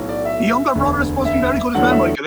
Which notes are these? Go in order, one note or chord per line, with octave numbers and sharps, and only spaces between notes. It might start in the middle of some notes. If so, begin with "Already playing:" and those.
Already playing: B1 A2 F#3
D5
E5
E1 D2 D3
E5
E2 D3 F#3 A3 F#5
E5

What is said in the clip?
The younger brother is supposed to be very good as well, Michael.